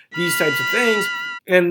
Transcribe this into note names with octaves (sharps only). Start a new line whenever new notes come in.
B5 F6